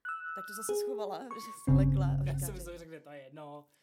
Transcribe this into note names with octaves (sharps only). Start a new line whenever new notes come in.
E6 F#6
G#4
C#6
G1 C#3 C4